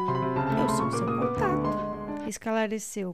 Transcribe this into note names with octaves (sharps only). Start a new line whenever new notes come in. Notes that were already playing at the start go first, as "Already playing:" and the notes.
Already playing: F#3 B5
C3 C6
B5
C3
C#3 A5
A5
A3
B5
C#3 C6
A#2 C#6
A#3 D6
A#3 D#6
B3 D6
D2
C#6
D3
G#3 C6
G#3
G#3
D4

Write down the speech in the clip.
Eu sou seu contato, esclareceu,